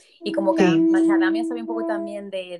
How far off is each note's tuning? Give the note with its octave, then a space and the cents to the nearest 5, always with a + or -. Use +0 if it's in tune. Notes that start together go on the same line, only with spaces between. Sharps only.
E4 -10
E4 +15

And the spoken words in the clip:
Y como que sí. Macadamia sabe un poco también de,